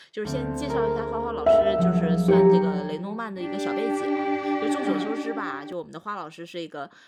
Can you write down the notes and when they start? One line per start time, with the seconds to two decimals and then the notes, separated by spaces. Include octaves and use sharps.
0.25 D2 C4
0.68 G#4 A#4
1.46 E5
1.78 F3 F#3 G#4
2.28 G4 C#5 A#5
3.39 D4 G4